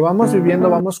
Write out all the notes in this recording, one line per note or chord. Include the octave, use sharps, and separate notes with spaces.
D3 B3
C#4
F#3 A3